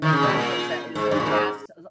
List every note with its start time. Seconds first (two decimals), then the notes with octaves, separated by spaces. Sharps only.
0.02 D#3
0.13 C#3
0.23 B2
0.33 A#2
0.95 G#2
1.11 G2
1.20 A#2
1.27 G#2